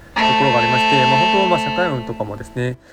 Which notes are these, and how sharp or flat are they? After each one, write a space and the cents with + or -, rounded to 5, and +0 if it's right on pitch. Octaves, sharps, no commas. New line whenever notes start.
A3 +0 C5 +0